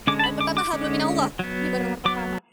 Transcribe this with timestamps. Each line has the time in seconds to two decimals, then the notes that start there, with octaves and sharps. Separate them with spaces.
0.07 D3 G#3 C#4 D6
0.19 A5
0.24 B5
0.41 D6
0.57 D6
0.73 D3 G#3 C#4
1.39 F#3 B3
2.05 F#3 B3 D6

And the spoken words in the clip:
Yang pertama hablumin Allah, ini baru nomor pertama.